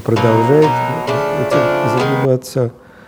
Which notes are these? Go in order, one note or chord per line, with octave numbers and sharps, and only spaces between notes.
B2 F#3 A#3 D#4
B2 F#3 A#3 D#4
C#3 F3 A3 D4
C#3 F3 A3 D4
D#3 G#3 B3